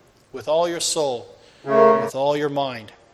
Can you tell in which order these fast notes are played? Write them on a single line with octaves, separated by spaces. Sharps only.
C#3 A3 A#3